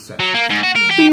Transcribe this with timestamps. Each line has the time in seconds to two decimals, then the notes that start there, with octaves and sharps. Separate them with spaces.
0.20 F#3
0.34 A#3
0.50 G#2
0.63 F#4
0.75 A#4
0.90 G4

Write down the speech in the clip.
séculos. Tem